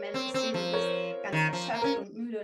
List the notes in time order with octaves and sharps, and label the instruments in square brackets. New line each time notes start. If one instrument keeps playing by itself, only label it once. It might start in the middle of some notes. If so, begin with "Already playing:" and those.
Already playing: [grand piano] A#4 C#5
[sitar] C4
C4
F3
[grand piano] A#4 C#5
[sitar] D#3
F3
A#3
[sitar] C#4 [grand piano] A#4